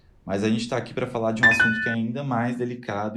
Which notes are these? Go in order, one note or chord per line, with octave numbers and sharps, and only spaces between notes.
A6
D#7
F#6